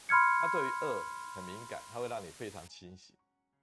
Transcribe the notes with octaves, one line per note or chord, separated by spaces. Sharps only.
B5 C6 F6 G#6 C#7